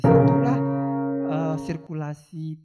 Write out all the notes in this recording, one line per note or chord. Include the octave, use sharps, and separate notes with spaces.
C#3 A#4